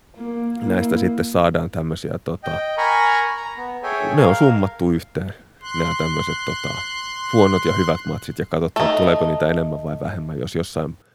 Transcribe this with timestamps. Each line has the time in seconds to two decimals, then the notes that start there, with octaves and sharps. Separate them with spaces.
0.17 A#3
0.59 A#3 E4
2.43 D#5 G5
2.77 A#4 G#5 A#5 B5 C#6
3.37 A#5
3.57 B3
3.83 G#4 A4 C#5 E5 G5 G#5
4.19 A#4 F5
5.62 C6 F#6
8.76 A3 D#4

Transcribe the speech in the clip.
näistä sitten saadaan tämmöisiä, tota, ne on summattu yhteen, nämä tämmöiset tota, huonot ja hyvät matsit ja katsottu, että tuleeko niitä enemmän vai vähemmän, jos jossain–